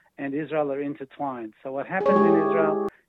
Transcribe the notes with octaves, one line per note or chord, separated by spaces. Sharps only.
G#4
C#5
G#3
G4
E4